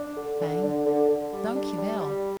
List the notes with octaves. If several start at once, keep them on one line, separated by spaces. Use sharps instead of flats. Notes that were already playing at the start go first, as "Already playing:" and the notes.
Already playing: D4
D3
D3
D3
D3
D3
G3
D4
G3
G3